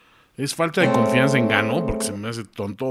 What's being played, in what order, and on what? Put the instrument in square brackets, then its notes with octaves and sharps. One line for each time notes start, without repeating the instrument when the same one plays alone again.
[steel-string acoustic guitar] G#3 A3 C4 C#4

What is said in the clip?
Es falta de confianza en Gano, porque se me hace tonto.